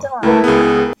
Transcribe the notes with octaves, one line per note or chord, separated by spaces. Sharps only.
C#2 A3 E4 A#4 B4
C#2 B3 G#4